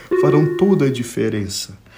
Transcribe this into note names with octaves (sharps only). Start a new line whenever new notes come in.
F4 F#4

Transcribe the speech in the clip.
farão toda a diferença.